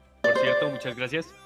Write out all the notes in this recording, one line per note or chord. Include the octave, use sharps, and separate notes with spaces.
D5
C5
D5